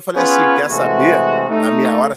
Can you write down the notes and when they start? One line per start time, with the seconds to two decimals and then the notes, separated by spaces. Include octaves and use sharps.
0.15 B3 C#4 F4 G#4 B4 C#5
0.69 C3 E3 G#3 A3 F#4
1.48 A3 D#4